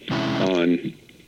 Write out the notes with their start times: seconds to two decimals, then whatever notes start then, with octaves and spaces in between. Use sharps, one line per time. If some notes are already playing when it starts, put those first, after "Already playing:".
0.11 C3 E3 G#3 C#4 E4